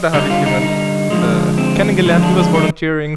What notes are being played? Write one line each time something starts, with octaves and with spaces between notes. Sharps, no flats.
D3 G3 D#4
F4
D#4
D#4
D3 F3 G#3
C4
D3 F3 G#3
D4
D4
D#4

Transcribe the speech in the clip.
Da habe ich jemanden äh, kennengelernt übers Volunteering.